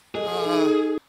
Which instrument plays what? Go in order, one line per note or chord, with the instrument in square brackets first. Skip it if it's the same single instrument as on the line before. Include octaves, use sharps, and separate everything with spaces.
[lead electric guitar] G#4 [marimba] A4 D#5
[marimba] D#4 A4